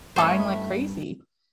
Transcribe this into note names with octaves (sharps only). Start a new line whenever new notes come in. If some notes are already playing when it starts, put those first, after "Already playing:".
G2 A3 C#4 E4 A4 C5 D#5 E5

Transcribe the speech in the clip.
buying like crazy.